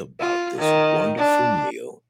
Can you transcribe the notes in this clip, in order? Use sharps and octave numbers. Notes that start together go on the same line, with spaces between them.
F4
D#3
D4